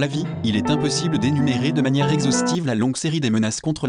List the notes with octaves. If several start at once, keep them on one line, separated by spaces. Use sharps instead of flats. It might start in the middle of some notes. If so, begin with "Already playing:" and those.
Already playing: C#3
E3
F#2
B3
A4
C#3 G4
E3
F#2
B3
C#3
C#3
F#3 A4
B3
B4